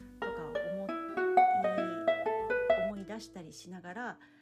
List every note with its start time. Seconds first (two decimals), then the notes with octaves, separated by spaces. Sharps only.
0.22 A#4
0.55 D5
0.89 E4
1.17 F#4
1.37 F#5
1.64 D#5
1.78 E4
2.08 E5
2.26 A4
2.50 B4
2.70 E5